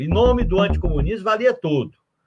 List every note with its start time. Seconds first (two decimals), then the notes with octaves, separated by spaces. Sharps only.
0.11 F2
0.25 B1
0.40 F1
0.58 F#3
0.70 D#2
0.84 F#1
0.98 A#1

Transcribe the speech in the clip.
Em nome do anticomunismo valia tudo.